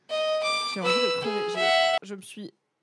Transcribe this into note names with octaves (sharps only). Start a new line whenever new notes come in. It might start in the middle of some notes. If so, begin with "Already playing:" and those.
D#5
D6
B4 E6
G#4
E5 F#5